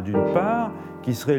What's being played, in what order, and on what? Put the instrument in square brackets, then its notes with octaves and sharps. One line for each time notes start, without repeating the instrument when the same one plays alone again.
[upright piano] F2 D#3 G3 G4 A#4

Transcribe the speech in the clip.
d'une part, qui serait